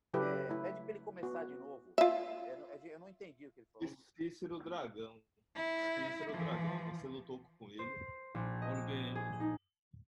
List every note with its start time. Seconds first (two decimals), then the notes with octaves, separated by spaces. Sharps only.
0.14 C#3 F#3 E4 G4 A4 B4
0.49 A3 E4
1.23 B3 F#4
1.98 F4 E5
5.56 E4
6.32 E3 F3
7.79 C5
8.35 A#1
8.62 D#5
9.15 G#4
9.40 D#4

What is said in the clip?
É, pede para ele começar de novo. Eu não, eu não entendi o que ele falou. Cícero Dragão. Cícero Dragão. Você lutou com ele. porque